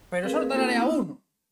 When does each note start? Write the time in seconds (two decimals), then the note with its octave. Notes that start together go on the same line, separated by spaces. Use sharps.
0.23 C4 G#4 A#4 B4 F5
0.52 A3 A#3 C4 E4 F#4 A4
0.76 B3 D#4 E4